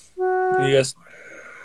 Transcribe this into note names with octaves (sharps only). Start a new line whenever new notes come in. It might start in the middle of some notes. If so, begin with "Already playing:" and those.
F#4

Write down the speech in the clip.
Y digas,